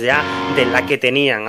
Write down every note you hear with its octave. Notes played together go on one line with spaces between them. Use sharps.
F#2 F4